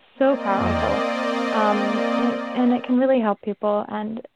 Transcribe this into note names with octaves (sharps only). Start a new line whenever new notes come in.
A#3 C4 D5 D#5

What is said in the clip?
so powerful. Mm. Um, it, and it can really help people and.